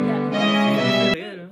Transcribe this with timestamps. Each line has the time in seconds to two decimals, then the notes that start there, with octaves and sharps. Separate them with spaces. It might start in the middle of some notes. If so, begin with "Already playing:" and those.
Already playing: D3 G3 B3
0.33 E3 G#3 C#4 D#5
0.78 B2 G3 B3 E5